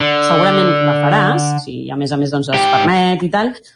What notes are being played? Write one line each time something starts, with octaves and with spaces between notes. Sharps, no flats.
D3
G#2 G4 G5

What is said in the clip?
segurament la faràs, si a més a més doncs, es permet i tal,